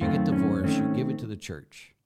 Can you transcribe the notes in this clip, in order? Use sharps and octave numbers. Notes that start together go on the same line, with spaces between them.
F#2 D#3 A3 C4 F4
C#4
D#3 A3 C4 C#4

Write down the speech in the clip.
you get divorced, you give it to the church.